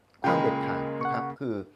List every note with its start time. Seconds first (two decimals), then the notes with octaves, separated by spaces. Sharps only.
0.24 A#2 C#3 G#3 A#3 F4 G5 B5
1.01 F#5 C#6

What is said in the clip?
ความเด็ดขาดนะครับคือ